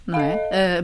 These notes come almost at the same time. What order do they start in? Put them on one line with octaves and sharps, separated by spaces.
F5 A4 D#5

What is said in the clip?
não é? Uh,